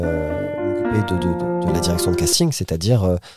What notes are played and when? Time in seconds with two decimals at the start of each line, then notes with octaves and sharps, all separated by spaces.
0.03 D4
0.30 D4
0.58 F4
0.85 A#3
1.13 F3
1.40 F3
1.68 G3
1.95 F4